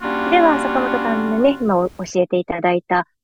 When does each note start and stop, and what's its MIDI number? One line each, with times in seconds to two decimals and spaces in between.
0.02 1.67 55
0.02 1.67 58
0.02 1.67 61
0.02 1.67 62
0.02 1.67 65
0.02 1.67 66